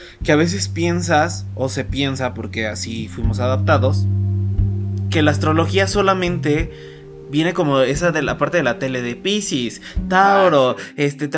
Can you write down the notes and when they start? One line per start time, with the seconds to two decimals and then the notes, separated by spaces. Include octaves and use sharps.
0.21 G2
1.89 F#2
3.24 G2
4.58 G2
5.93 A#2
6.27 C3
6.60 D3
7.95 D#3
8.28 F#3
9.96 F#3